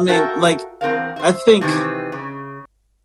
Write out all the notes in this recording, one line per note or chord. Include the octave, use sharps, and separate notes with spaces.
F4 F#4 A4 A#4 E5 G5
E2 C4 A#4 F5
C5 E5
C3 D#3 E3 C4
C#3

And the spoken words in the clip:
mean, like, I think.